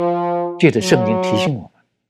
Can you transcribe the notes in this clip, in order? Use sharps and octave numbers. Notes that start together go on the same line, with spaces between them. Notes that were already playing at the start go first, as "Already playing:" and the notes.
Already playing: F3
F#3